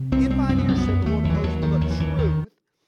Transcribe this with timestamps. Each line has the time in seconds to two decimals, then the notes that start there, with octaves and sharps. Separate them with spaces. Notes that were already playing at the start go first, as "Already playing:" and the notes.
Already playing: C3
0.12 C2 C4
0.30 C2 C4
0.49 F#2 C4
0.58 B3
0.66 F#2 C4
0.78 B3
0.87 F#2
1.06 D#2 A3
1.24 D#2
1.30 E3
1.34 F#3
1.43 D#2
1.62 D#2 D#3
1.81 D#2
1.90 E3
1.99 D#2
2.18 D#2 D#3